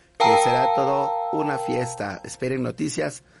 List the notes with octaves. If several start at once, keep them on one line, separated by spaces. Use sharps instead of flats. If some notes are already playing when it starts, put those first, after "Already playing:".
A#4 F5 G5 A5 A#5 E6